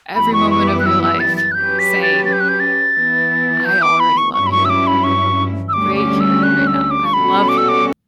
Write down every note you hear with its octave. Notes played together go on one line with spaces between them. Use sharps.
F#2 E3 G3 B3 E4 B5
C#6
C#6
D6
F#6
E6
E6
A6
A6
F#6
F#3 C#4 G4 B4 G6
B6
A6
A6
G6
F#6
G6
A6
E3 B3 E4
G6
D6
B5
C#6
G2 F#3 C#4 E4 C#6
B5
C#6
E6
D6
B5
C#6
E6
D2 D3 G3 C#4 D6
D6
E6
F#6
E6
D6
C#6
B2 G3 C#4 F#4 A4 B5
D6
E6
D6